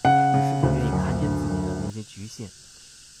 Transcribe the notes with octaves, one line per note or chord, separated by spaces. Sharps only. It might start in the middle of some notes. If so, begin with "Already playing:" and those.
C#3 F#5
C#3
D2
F#2
D3
F#2